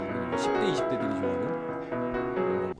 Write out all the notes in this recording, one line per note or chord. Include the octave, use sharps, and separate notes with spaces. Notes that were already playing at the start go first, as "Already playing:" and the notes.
Already playing: C#2 F#3 E4
B2
C#4 A#4
G#4
G#3 F#4
C#2 E4
C#3
B3
E3
C#2
B2 E4
C#2 F#4
F#3 G#4